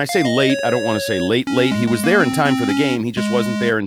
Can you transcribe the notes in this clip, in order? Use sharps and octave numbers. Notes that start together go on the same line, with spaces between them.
F5
D#5
C#5
C#4
G#3
G#3
A#3
C4
C4
C#4
G#3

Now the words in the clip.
I say late, I don't want to say late late. He was there in time for the game. He just wasn't there in